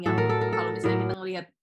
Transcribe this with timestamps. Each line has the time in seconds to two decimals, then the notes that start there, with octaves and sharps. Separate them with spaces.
0.06 A2 F#3 A3 A4
0.18 A#4
0.29 A4
0.41 A#4
0.53 A4
0.83 A2 F#3 A#3 A#4